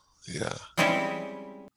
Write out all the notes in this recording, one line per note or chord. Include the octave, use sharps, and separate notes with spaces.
G3 G#3 C4 C#4 E4 G4